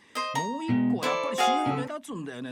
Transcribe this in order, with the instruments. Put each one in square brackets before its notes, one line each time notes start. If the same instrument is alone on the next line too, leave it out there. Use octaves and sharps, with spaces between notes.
[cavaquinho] C5 D#5
A#5
[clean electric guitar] B2 G#3
[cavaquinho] E4 A4 D5 [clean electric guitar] C5
[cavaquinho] F#4 G#4 F5
[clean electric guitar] C#3 A4